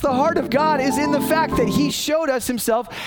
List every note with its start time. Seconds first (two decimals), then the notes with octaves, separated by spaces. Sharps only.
0.07 G2 D3 F3 A3
0.56 F2 C3 F3 A3
0.77 G5
0.90 A5
1.03 F2 D3 A3 B5
1.52 F2 E3 G3 C6